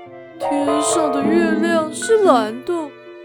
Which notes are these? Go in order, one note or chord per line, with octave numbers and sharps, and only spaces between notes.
C#5 D#5 F#5 G5 A#5
A4 E5 F5 B5 C6 D#6
A4 A#4 D#5 F5 C#6 D#6
G#3 A3 B3 E4 G#4 A4
F#6
C4